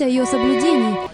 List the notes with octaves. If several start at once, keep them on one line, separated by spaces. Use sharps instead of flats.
F#4 D5 B5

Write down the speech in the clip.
о ее соблюдении,